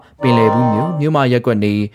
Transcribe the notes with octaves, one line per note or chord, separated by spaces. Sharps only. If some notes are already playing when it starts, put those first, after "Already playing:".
D#3 C4 D#4 D5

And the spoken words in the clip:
ပင်လယ်ဘူးမြို့မြို့မရက်ကွက်နေ